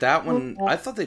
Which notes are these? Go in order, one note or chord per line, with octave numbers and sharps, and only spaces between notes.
B3
G3